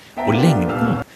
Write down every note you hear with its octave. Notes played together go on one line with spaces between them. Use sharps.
B3 C5 E5 G5 A5 A#5
A#3 B3 D4 F4 G4 A4
D4
D#1 C2 B3 F5 E6 F6
C#4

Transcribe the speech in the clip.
Og lengden